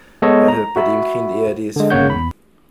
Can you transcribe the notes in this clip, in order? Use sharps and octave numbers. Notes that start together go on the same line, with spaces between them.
G#3 B3 A4 C#5 D#5
A#5
F#4 E5 B5
D3 G#3
G1 C#3 A#3 C#5 F#5 G6
E2 B5